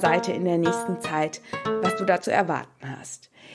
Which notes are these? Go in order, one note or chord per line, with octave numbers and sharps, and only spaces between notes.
A#3
A#3
D#5
C#5
A3
E5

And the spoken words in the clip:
Seite in der nächsten Zeit, was du da zu erwarten hast.